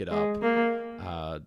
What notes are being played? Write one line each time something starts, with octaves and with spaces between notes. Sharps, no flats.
G#3
A#3